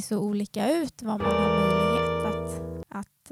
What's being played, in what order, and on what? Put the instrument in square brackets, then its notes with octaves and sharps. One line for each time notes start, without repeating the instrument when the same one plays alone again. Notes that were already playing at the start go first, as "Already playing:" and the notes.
[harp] E2 A3 [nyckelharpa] A#4 D5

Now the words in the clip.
så olika ut vad man har möjlighet att, att